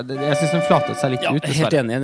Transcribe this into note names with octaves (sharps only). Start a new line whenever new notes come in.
D5 F#5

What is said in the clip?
Jeg syns den flatet seg litt Ja, ut. helt enig.